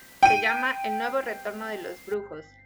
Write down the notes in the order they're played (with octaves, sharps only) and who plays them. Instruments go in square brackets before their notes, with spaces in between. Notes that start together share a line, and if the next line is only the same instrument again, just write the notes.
[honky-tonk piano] G5 D#7